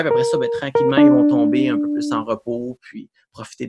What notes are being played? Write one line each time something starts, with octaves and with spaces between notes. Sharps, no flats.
A#4
A#4
D4